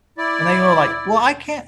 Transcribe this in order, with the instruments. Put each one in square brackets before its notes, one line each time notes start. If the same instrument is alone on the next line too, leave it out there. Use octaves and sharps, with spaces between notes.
[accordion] E4 D5